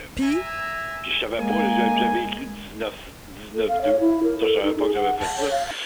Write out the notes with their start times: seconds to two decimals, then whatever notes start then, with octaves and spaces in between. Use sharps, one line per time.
0.22 E5 G#5 A#5
1.39 G#3 A#3 G#5
3.54 A4
3.68 F5
3.82 C#5
4.00 E4
4.23 A#4
4.40 A4
4.63 D#4
4.79 G#4
4.95 F#5
5.20 A5
5.37 C#5
5.51 F5